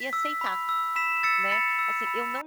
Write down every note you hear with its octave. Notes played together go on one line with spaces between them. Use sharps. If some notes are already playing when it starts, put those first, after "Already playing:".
Already playing: B6
E6
B5
E6
B5 B6 E7
E6 A6 C#7
B5 A6 C#7
E6
B5